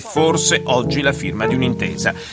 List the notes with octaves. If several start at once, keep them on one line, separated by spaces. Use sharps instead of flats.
G2 D3 F3 A4
D#2 C#3 E3
A4
F2 C3 F3 G#3 A#4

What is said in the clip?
forse oggi la firma di un'intesa.